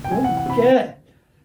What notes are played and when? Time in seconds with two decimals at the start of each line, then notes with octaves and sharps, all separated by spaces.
0.05 G5
0.11 C3 G#5
0.24 F#5
0.29 E3
0.37 F#5
0.46 C3 B5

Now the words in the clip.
گفت که